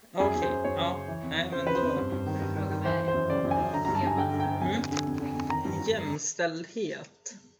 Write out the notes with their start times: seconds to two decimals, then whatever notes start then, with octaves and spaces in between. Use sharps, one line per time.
0.19 F#2 G#4
0.35 F#2
0.42 C5
0.50 F#2
0.64 F#2 C#5
0.79 C#3
0.93 C#3
1.08 E3
1.23 F2
1.38 F2
1.52 C#3 C5
1.67 C#3 B4
1.75 C5
1.82 F2
1.96 G2
2.12 G2
2.26 D#3
2.42 G2
2.56 D#3
2.70 D#3
2.85 E3 C5
3.00 E3
3.08 C5
3.14 F#2
3.30 C#3 D5
3.44 F#2
3.51 G#5
3.59 F#2
3.73 D3 A#5
3.85 A#5
3.88 G2
3.95 A5
4.03 G2 G#5
4.17 D3 G5
4.33 D3
4.40 G5
4.46 D3
4.61 F2 G#5
4.77 D3
4.92 D3
5.06 F2
5.20 D3
5.35 F2
5.50 D#3 A#5
5.65 G2
5.80 G2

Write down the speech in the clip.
Okej, ja. Nej, men då... För du frågade mig om det var något tema som jag ville Mm. Jämställdhet.